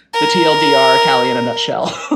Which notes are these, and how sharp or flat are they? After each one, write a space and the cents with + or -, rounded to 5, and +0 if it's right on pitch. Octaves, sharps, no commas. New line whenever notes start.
A#4 +0